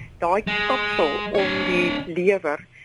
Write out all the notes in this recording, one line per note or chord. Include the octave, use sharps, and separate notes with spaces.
G#3
D4 C#5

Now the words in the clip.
daai kapsel om die lewer